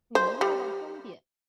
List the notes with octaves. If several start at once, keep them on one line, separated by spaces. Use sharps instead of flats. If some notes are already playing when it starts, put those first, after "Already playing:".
C5
G3